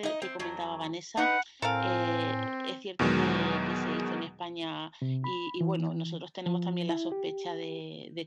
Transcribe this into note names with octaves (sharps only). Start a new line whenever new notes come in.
D#4 D#5
C4
F2 F#3
D#4 B4 F#5
A2 C4 A4 A#4 F5 G#5
E2 B2 D#3 F#3 G#3
C3
B5
E3
F3
E4
G4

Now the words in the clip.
que comentaba Vanessa eh, es cierto que, se hizo en España y, bueno, nosotros tenemos también la sospecha de,